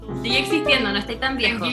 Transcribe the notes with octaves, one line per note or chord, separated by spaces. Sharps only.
C3 F3 G#3
G4
G#4
D5
C4 C5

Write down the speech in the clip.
Sigue existiendo, no estoy tan viejo.